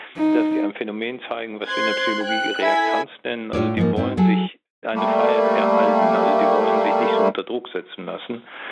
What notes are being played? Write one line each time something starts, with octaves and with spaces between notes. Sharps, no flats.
D#4
C5 C6 F#6 G#6
G5 F#6
E4 A4 G#5 G#6 B6
A2 F4 C#5 D5
G#2 F3 A#3
G#2 C4 E4
F#3 G#4 A4
G3 A3 A#3